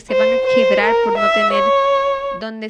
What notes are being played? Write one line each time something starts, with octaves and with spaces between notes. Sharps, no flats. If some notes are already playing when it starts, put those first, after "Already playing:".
C5
C5
A#4
E5
C#5